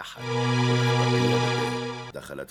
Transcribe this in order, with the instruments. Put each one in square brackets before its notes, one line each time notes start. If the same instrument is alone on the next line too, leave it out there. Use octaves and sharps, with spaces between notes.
[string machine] B2 A#4 G#5 B5 D6